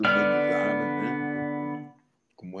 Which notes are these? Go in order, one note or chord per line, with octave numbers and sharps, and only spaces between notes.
D3 B3 D5 F6